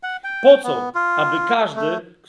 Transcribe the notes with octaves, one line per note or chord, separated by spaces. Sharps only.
F#5
G5
B3
F4
A3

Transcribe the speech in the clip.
Po co? Aby każdy,